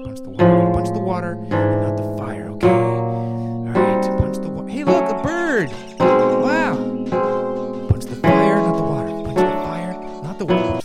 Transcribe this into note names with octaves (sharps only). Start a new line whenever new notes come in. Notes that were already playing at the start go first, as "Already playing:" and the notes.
Already playing: C4
A2 F3 G#3
G#2 E3 A3 D4
A#2 F#3 A#3
G3 C4 D#4 F#4
F#3 A3 C#4 F#4
B2 G#3 C4 D#4
B2 G#3 C4
E3 G#3 C#4
F#3 A3 D4 F#4
A#2 F#3 B3 E4